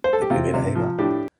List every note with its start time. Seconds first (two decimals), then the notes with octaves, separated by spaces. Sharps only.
0.04 C5
0.13 A4
0.22 G4
0.30 C3 C4 F4
0.54 C3
0.75 F3
0.98 A2 D4 G4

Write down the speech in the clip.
la primera Eva,